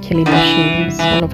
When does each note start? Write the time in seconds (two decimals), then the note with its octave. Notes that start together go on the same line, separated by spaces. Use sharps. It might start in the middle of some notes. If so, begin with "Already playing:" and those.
0.26 D3
0.32 E3
0.99 E3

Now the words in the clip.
killing machines. I love